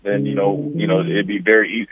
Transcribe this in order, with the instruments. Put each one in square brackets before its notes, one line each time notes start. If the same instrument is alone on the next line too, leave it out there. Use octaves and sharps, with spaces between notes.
[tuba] C#3
D3
E3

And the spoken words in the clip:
Then you know you know it'd be very easy.